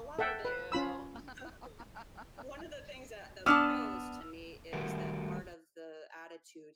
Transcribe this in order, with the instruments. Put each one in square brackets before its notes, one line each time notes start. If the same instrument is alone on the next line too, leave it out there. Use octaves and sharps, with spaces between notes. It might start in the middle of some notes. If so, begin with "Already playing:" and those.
[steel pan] A4 E5 F#5 G5
B4
C#4 F4 B5 E6
[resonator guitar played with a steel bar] B3 D4 A5 [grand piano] E6 F6
[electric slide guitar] D#3 G3 A3 F#4 A#4